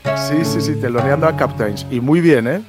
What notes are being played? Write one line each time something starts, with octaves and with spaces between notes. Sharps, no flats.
C#3 C#4 E5
A2 D3 A4
F#2 C#3 C#5 G5
D3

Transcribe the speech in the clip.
Sí, sí, sí, teloneando a Captains. Y muy bien, ¿eh?